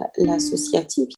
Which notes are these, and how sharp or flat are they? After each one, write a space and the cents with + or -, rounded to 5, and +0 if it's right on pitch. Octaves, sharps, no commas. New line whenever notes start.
D4 +25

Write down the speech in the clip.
l'associatif.